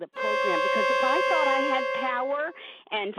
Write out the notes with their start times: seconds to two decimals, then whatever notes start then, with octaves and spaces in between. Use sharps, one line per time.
0.19 C5 C#5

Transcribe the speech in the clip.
the program. Because if I thought I had power and